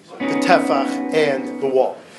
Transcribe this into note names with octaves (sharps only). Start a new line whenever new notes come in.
B3 C#4 D#4 F#4